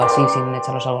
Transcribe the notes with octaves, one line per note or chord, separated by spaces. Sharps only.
A#4 B4 D5 G5 C6 D6